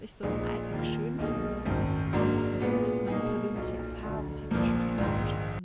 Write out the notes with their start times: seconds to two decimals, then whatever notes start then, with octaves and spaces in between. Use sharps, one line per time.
0.23 A#1 A#2 G#3 D#4 G#4
0.71 D#2 D#3 A#3 F4
1.18 B1 B2 A#3 D#4 G#4
1.65 G#1 F#2 D#3
2.13 G#2 F#3 A#3 D4
2.60 A#2 G#3 B3
3.08 B2 A#3 D#4 G#4
3.55 B1 A#2 F#3
4.03 D2 D3 F#3
4.51 A#1 A#2 F3 A#3
4.98 A#1 G#2 D#3